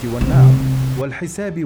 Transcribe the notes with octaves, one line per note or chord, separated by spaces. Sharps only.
C4
C3
C4